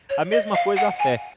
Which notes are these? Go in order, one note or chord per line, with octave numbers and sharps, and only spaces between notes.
C#5
D#5
F5
F#5
G#5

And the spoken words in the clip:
A mesma coisa a fé.